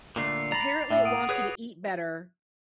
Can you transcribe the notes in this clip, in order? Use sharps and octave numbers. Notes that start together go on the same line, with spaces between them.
A#2 D3 A3 D6 C7
A#5 B5 A6 A#6 F7
A2 E5
F#5 D#6 D7 D#7
G#4 B4 C#5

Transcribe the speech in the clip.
apparently it wants you to eat better